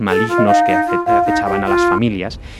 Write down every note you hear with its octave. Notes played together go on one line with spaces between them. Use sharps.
A4
F4
D#5
D#4 F5
D#4
F4
F4 F5
D#4
G4
F4